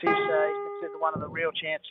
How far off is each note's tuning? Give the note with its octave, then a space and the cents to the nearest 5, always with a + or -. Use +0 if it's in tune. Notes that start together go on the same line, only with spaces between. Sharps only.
G#4 -40